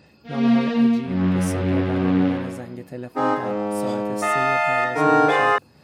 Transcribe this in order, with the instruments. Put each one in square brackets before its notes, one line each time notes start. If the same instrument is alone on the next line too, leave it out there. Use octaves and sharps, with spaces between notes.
[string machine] A#3
F#2
[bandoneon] C4 D#4 G#4
G#2
D#5 F5 A5 D#6
D3 D#3 A#4
G#4 C5 D5 F5 D#6